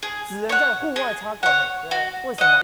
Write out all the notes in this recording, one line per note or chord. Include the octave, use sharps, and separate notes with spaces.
G#4
C#5 F#5
G#4
C#5 F#5
F#4
D#5 F#5